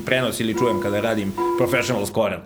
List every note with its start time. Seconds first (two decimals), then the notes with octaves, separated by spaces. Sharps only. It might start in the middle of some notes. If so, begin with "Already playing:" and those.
Already playing: F4
0.54 F4 B4 F#5 B5
1.37 F4 B4 F#5 B5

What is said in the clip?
prenos ili čujem kada radim professional scorer,